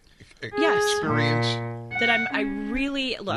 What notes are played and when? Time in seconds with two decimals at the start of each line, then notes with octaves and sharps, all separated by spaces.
0.54 G#4
1.07 A#2
1.94 F#5
2.33 C#4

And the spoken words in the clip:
e- Yes. experience. That I'm. I really look.